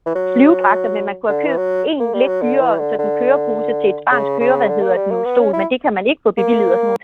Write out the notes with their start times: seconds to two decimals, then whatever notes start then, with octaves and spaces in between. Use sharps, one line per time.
0.06 E3
0.15 F#3
1.29 D3
1.46 E3
1.57 F#3
2.00 A#3
2.14 G3
2.27 F#3
2.42 D3
2.61 E3
2.79 D3
2.99 D3
4.11 C#3
4.40 C#3
4.69 D3
4.82 A#3
4.96 G3
5.11 A#3
5.25 B3
5.39 C#4
5.53 E4
6.38 A#3